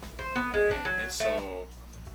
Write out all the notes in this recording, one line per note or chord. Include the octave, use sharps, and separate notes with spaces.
C5
B3
G#3
D4
F#3
A3